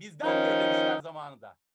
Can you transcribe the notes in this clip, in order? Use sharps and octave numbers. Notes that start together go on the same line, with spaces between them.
D#3 F3 C#4 D#4